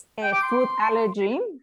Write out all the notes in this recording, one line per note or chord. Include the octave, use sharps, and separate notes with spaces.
G5
D6
C6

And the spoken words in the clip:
eh, Food Allergy